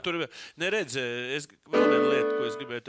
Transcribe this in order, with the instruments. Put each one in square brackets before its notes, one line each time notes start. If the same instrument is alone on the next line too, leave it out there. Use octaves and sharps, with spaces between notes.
[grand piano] A3 B3 D4